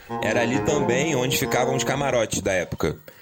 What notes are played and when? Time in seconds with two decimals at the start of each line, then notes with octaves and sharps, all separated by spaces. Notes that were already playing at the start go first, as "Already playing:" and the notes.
0.10 A#2
0.32 G#2
0.53 G#2
0.68 G#3
0.76 F3
1.08 D#3
1.41 A#2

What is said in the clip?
Era ali também onde ficavam os camarotes da época.